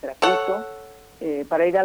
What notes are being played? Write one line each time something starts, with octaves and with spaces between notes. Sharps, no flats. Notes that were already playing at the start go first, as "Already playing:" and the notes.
A4 C#5 F#5